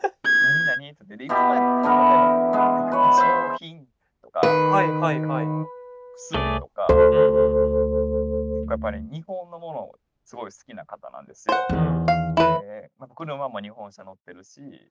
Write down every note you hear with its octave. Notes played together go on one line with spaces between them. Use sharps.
G#6
B2 E4 G4
D3 E3 B3 A#4
G#3 B3
B4 C#5
C5 E5
D#3 B4
C2 A3 G#4 D5
D2 A4 C5
C5 F#5
E2 D#3
F5
E4 B4